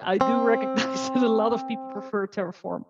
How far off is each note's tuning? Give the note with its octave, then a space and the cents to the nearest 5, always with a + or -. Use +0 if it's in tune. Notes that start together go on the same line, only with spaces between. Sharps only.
C4 +15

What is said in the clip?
I do recognize that a lot of people prefer Terraform,